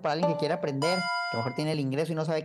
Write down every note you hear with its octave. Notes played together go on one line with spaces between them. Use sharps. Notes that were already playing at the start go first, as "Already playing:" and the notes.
D4
F5 B5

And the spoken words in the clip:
Para alguien que quiera aprender, que a lo mejor tiene el ingreso y no sabe